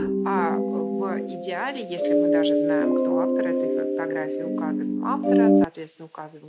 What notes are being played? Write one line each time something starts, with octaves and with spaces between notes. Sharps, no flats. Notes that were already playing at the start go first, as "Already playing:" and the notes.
Already playing: G3 C4 D#4 G4
G#3 C4 G4 B4 F5
F4 C5 F5
D4 G#4 D5
C4 F4 C5 D#5
D4 G4 C5 D#5
G3 B3 D4 G#4
G3 D4 G4 D5 F5